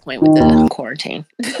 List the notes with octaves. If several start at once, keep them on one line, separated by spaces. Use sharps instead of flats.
D#3
D#2